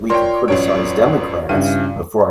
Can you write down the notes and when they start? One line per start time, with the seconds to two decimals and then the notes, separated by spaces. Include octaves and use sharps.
0.10 F4 A#4 C#5 D5 G5 C6
0.48 A1 F#2 C#5 D7
1.49 G2 C#3 E4 D#7